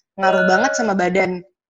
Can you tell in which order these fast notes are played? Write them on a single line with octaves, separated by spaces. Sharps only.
C#5 D#5 F6 F#6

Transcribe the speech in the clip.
ngaruh banget sama badan.